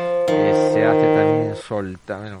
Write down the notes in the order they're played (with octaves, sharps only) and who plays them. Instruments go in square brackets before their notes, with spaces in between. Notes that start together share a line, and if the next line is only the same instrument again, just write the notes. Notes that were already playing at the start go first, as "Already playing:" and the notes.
Already playing: [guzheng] F3
[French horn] D#3 [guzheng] F3
[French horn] D#3